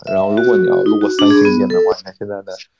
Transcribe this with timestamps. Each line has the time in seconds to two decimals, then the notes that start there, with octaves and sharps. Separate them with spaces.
0.07 E5
0.37 F#4
0.86 D#4
1.01 F#4
1.19 D4
1.30 G#4
1.45 B3
1.70 A4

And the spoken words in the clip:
然后如果你要路过三星店的话，你看现在的